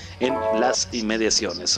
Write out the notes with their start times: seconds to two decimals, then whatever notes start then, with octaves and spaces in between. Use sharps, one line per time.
0.23 A4
0.29 E4
0.35 C#5